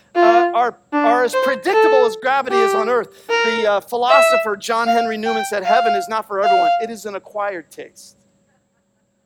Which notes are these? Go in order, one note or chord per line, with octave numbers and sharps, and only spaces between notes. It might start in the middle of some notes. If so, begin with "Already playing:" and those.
F4
D4
C5
A4
G4
A#4
E5
F5
G5
F5
F5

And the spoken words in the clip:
uh, are, are as predictable as gravity is on earth. The uh, philosopher John Henry Newman said, Heaven is not for everyone, it is an acquired taste.